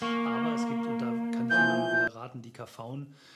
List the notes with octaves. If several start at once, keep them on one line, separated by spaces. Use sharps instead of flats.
A#3 C#6
E3 F3 G6